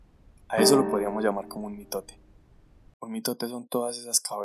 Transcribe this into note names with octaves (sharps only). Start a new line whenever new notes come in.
G3 A3 D#4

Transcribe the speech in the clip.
A eso lo podríamos llamar como un mitote. Un mitote son todas esas,